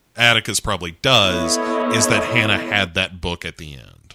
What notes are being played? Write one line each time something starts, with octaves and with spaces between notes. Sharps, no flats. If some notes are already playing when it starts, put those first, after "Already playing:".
B3 E4 A4 C#5 D#5